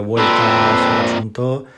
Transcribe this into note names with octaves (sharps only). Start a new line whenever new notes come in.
A#2 C4 A4 B4